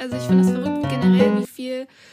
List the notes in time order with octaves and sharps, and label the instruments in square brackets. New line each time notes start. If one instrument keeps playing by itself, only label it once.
[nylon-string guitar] B2
F#3
B3
D4
C#3
F#3
G#3 B4